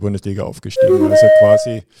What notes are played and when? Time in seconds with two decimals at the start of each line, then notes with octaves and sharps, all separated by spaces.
0.77 C5
0.88 F#4
0.99 D#4
1.10 D#5